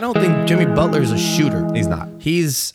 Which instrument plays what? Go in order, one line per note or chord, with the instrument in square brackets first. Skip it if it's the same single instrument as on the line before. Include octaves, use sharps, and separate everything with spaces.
[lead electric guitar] E3 [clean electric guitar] G#3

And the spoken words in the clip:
don't think Jimmy Butler is a shooter. He's not. He's.